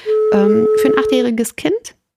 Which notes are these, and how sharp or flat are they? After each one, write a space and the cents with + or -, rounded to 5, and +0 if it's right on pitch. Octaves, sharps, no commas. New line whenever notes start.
A4 -35